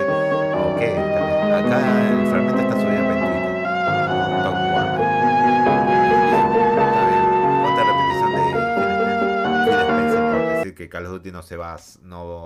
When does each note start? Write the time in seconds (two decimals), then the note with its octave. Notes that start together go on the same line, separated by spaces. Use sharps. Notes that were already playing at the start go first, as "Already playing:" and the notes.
Already playing: G3 C4 C#5
0.08 D#3
0.32 D#3
0.53 F#2 D5
0.76 D#3
0.97 G3 D#5
1.21 D#3
1.42 G#3
1.64 B2
1.86 G#3 E5
2.09 B2
2.32 B2
2.53 C4
2.76 G#3 E5
2.98 C4
3.21 F#2
3.42 F#2
3.64 F#3 F5
3.87 G#1
4.09 F#2 F#5
4.31 F#2
4.54 F#3 F#5
4.76 G#1
4.98 A#3 G#5
5.20 B2
5.43 B2
5.66 C#2
5.87 F#3 G#5
6.11 A#3
6.32 C#2 A5
6.54 A#3
6.77 C#2
7.00 F#3
7.22 F#3
7.43 C#3
7.65 C#3 B5
7.89 C#3
8.10 F#3 A#5
8.33 C#2
8.55 A#3 F5
8.77 G3
8.99 A#3
9.21 G3
9.44 D#2 F#5
9.67 A#3
9.88 D#2 F5
10.11 A#3
10.33 E3 E5